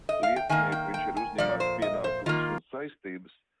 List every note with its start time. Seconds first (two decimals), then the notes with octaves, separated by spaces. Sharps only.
0.09 D#5
0.23 F5
0.36 G5
0.49 D#3 A#3 G#5
0.72 G5
0.94 G5
1.17 G#5
1.38 A#2 F3 D5
1.60 C5
1.82 D#5
2.04 C5
2.26 D#3 A#3 F4